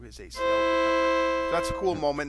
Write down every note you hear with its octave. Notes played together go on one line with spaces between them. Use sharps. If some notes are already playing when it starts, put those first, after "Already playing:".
E4 C5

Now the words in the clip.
his ACL recovery. So that's a cool mm-hmm. moment